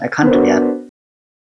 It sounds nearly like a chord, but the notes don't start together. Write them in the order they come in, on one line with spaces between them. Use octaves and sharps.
B3 C5 A#4 D4 F#4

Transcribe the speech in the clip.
erkannt werden.